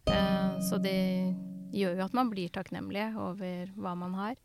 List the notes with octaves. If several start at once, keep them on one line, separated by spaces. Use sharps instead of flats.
C#3 E3 F#3 C4 D#5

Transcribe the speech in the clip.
Eh, så det gjør jo at man blir takknemlig over hva man har.